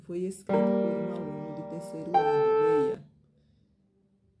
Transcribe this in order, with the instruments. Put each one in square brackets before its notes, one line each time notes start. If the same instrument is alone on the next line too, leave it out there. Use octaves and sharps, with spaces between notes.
[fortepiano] G3 A#3
[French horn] A4 [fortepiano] G5